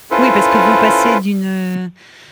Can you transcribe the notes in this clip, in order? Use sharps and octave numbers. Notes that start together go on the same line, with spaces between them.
C#4 E4 F4 A4 B4 C5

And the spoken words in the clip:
oui, parce que vous passez d'une euh,